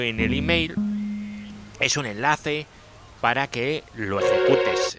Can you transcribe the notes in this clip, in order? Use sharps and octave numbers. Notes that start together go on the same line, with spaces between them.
D#1 G3 B3
G#3
F#4 A#4 C5 C#5